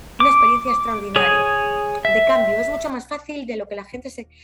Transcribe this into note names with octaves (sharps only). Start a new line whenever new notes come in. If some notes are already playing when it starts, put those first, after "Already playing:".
D6
G#4 C#5 D#6
E5